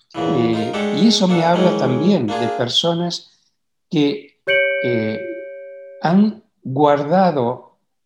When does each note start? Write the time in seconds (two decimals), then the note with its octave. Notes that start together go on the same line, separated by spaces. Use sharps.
0.15 E2 A#2 C#3 E3
0.53 D#4 F4 A#4
0.74 G#3 D4 F#4 G4 A4
1.29 A#3 D4 F#4 A4
1.54 D#3 E3 F#3 G#3 C#4
2.28 A#3 D4 F4 G#4
4.47 G4 C#5 G6 C#7 D7 F#7